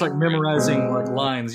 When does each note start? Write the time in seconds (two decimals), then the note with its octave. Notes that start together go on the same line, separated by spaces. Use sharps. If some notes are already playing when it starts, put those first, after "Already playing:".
Already playing: F#3
0.55 B2 G#3 C4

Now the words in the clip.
like memorizing like lines.